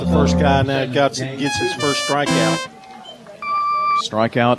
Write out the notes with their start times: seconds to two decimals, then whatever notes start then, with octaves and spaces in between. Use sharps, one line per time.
0.01 E2 F3
1.45 G#5
1.79 D5
2.26 E3 C4 E4 C5
3.42 D6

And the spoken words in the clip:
the first guy, now got, gets his first strikeout. Strikeout